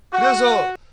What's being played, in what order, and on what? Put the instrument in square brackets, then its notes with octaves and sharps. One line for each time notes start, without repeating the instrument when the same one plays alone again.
[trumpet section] F#4